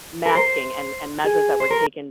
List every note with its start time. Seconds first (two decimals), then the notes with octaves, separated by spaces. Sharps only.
0.26 A#4
0.35 C5
1.25 G#4
1.60 C5
1.71 A#4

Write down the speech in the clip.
masking and, and measures that were taken